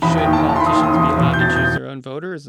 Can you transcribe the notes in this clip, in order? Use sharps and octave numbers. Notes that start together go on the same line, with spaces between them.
E1 B5
G5
D#2 D#3
A5
E1 A5
C6
B5
D#6
D#2 D#3 C6
D#6
E1 C6
E2 B2
G6
E1 A6
G6